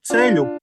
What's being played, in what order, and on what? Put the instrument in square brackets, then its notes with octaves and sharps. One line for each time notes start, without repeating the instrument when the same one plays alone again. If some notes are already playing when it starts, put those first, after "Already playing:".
[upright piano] D4 F4